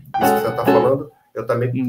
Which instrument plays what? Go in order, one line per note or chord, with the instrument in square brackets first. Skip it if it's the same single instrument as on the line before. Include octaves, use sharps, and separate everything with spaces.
[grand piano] G5
[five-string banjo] G#3 C#4 F#4 A4 [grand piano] F#5
[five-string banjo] G#3 C#4 F#4 A4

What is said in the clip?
Isso que você está falando, eu também, uhum.